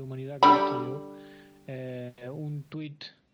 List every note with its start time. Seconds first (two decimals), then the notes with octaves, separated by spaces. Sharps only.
0.43 D3 G3 B5